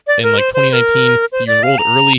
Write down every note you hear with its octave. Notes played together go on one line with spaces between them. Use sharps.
D5
A#4
C5
C5
C5
A#4
C5
D5
F5
A#5